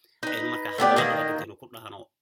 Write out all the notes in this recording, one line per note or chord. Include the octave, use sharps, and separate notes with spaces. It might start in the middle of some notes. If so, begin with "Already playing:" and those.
D#4 B4
A3 B3 G4 D5
D#3 A#3 D#5